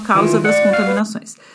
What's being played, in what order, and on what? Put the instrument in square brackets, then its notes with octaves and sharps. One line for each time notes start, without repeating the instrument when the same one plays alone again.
[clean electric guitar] D#3 E3 [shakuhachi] F4
[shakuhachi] D5 [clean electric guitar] F#5
[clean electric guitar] F#4 F5
[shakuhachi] B4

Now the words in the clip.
causa das contaminações.